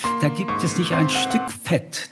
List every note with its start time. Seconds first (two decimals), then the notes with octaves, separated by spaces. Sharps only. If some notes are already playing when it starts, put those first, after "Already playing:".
0.04 A#3 C6
0.48 G#2 C#6
0.93 C4 C6
1.15 F#5
1.30 F#5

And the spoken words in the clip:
Da gibt es nicht ein Stück Fett.